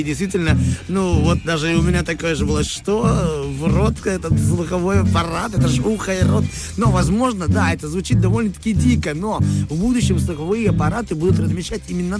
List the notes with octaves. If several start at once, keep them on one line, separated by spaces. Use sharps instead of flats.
E2 B2 F#3 C4
E2 C3 G3
D2 D3 G3
E1 D2 D3 G3
C2 C3 E3 G3
D2 C3 G3
A1 G2 D3 A3
F#1 F#2 F#3 A3
D2 C3 G3 B3
F#2 D3 G3 B3
C2 C3 F#3
F#2 F#3 C4
A1 A2 E3
E2 D3 A3
G2 D3 G3
E2 C3 G3
A1 G2 E3
G2 E3 A3